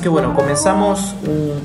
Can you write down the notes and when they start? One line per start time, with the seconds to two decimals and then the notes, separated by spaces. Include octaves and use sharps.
0.14 G4
0.25 D4
0.36 C#5
0.47 D5
0.59 D#4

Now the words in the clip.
que bueno, comenzamos un